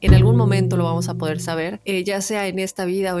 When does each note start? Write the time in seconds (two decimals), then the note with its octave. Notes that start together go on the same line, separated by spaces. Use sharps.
0.07 B2 F3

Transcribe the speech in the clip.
En algún momento lo vamos a poder saber, eh, ya sea en esta vida o